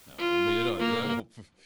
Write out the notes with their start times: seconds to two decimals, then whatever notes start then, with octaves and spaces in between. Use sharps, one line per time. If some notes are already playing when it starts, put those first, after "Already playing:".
0.18 F4
0.79 A#3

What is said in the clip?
Ja, og mye rarere. Og,